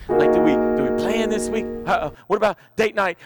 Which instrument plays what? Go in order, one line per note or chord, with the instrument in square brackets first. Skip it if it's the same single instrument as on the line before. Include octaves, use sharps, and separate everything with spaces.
[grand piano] A#3 D#4 F#4 G#4